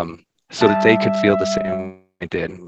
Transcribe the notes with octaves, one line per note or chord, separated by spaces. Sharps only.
G3 E5 A5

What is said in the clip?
um, so that they could feel the same I did.